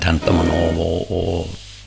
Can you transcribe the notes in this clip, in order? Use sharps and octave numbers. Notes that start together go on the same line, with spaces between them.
D#1 B1 F2 D3 D#4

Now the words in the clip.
tentade man av och, och,